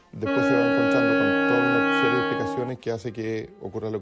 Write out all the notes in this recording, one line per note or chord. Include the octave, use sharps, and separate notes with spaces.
D#3 C#4